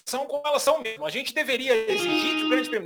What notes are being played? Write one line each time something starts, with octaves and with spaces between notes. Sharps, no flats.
G#4
F4
D#4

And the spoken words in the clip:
são como elas são mesmo. A gente deveria exigir que o Grande Prêmio